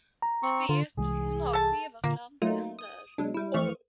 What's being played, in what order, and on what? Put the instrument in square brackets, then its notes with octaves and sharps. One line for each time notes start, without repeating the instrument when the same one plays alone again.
[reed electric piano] A#5
[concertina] C4 C#6
[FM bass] D3 [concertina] F4
[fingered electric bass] C2 E3 G#3 [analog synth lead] G#4
[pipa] A4 A5
[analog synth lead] A#2 [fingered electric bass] D3 [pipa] A#3
[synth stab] F#3 A3 A#3 D#4 F4
D#6
B2 F#3 G#3 D4
G3 E4
F2 E3 A3 C#6 F6